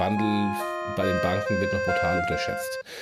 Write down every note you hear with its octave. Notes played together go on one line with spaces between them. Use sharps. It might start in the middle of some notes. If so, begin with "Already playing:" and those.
Already playing: G#5
F4
D#5
C5
C5
F5
C5